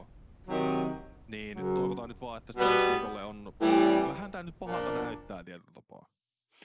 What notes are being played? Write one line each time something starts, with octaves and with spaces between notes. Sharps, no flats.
C3 D#3 F#3
F#2 C#3 F#3
B2 G3 B3
A2 E3 G3 C4
A#2 F3 A#3 D4